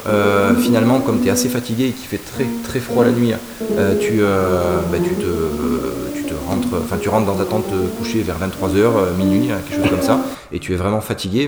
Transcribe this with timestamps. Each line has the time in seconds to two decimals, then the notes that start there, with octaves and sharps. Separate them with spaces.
0.09 G#3
0.22 A3
0.37 A#3
0.49 B3
0.66 B3
0.82 C4
0.96 C#4
1.12 B3
2.36 A#3
2.89 A#3
2.99 B3
3.60 A3
3.69 G#3
3.79 A3
3.92 G#3
4.23 G3
4.43 F#3
4.58 G3
4.64 F#3
4.75 E3
4.85 F3
4.97 F3
5.01 F#3
5.16 G#3
5.32 A3
5.48 A#3
5.63 B3
5.78 C#4
5.94 C#4
6.09 D4
6.24 C#4
6.41 C4
6.56 B3
6.72 A#3
6.92 G#3
7.13 G3
7.34 F#3
7.49 F#3
7.65 G3
7.80 A3
7.95 A#3
8.58 D4
8.88 C#4
9.20 D4
9.72 D4
9.82 C#4
9.99 C#4
10.03 C4